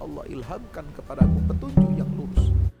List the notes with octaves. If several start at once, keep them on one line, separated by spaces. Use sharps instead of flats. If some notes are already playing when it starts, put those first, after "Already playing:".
F1 D#2 E3 G3
D3 F#3 G3
C2 F#2